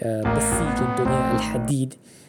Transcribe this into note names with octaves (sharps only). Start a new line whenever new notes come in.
A1 A#3
A1
B3
A1
A1 C4
D#3